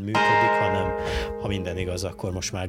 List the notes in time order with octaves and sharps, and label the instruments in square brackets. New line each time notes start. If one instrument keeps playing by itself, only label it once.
[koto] G#3 A#4 C5